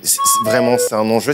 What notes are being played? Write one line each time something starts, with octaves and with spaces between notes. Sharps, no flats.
C#6
E5
B4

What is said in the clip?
vraiment, c'est un enjeu.